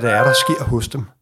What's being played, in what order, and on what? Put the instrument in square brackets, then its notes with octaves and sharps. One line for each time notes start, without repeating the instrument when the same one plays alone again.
[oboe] F5
F#5
C5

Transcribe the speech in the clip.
det er, der sker hos dem.